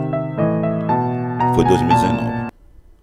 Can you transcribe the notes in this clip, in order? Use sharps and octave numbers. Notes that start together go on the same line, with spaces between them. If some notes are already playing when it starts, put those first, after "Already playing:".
Already playing: C3 D#3 E5
E5
A2 E3 D#5
E5
B2 A5
B2 A#5
G#5
A#2 A5